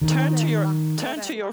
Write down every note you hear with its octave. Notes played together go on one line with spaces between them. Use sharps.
D#3